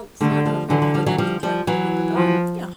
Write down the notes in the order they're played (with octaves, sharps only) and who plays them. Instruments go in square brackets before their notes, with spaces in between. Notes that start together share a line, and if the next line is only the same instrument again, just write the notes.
[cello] D3 [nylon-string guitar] G3 A3
[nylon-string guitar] F3 G3
[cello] D3 [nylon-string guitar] E3 F#3
[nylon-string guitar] E3 F#3
F3 G3
E3 F#3
F3 G3
F3 G3
E3 F#3
[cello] F3